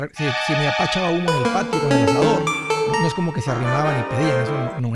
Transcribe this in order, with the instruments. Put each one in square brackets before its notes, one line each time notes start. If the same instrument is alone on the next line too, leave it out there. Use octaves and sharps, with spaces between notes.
[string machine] D#5 F#5 G#5 A5 D6
[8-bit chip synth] B4
A#3
A4
C#4
A4
D#3
D6
A4
A#5
[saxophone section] D2 D3 F3 G3 E4 F4
A2 A4 B4 D5
C#3 G3 D#4 G4 A#4
C4
D#3 A3 C5
D#3 G3 E4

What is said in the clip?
si, si, mi papá echaba humo en el patio con el asador, no, es como que se arrimaban y pedían, eso no, no